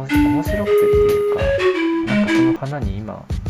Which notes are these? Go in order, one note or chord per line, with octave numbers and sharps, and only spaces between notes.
D4
D#5
G#4
C#5
F#4
E4
G#3
E4